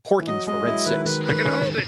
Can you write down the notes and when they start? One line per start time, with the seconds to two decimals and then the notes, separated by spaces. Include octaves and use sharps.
0.20 E3
0.28 F#3 D#5
0.47 G#3 D#5
0.67 F#3 E4
0.86 D#3 B4
1.05 D#3 B4
1.25 B4
1.32 D#3
1.44 C#4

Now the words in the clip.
Porkins for Red Six. I can hold it.